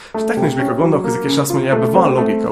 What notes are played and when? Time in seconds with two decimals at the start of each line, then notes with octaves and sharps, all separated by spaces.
0.14 A3
0.37 C3
0.59 C#4
0.82 F#3
1.04 A#3
1.28 C#3
1.50 F4
1.72 A3
1.95 C4
2.18 A3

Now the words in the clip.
És Technis Béka gondolkozik, és azt mondja, ebben van logika.